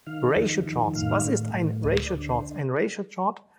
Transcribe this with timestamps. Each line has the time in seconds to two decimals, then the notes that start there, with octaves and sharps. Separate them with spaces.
0.06 D#3 F5
0.36 F2
0.66 D#3
0.95 A2 F5
1.25 A2
1.54 A2
1.84 D2 D#5
2.06 D5
2.14 D3
2.29 C5